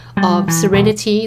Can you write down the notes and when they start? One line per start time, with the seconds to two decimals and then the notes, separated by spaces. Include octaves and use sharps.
0.17 G3
0.48 E3
0.73 E1